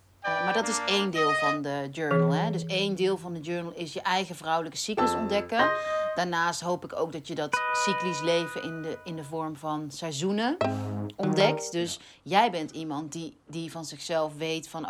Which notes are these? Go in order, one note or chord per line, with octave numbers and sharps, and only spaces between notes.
B4 D5 G5
A#3 D4
D#5
E3 G#4
F2 A5 E6
D#5 C6 G6 A#6
B4 D#5
G#2 C4 E5
D#3 F#3
G3 G#4 A#4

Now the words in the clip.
eh, maar dat is één deel van de journal. Hè? Dus één deel van de journal is je eigen vrouwelijke cyclus ontdekken. Daarnaast hoop ik ook dat je dat cyclisch leven in de, in de vorm van seizoenen ontdekt. Dus jij bent iemand die, die van zichzelf weet van...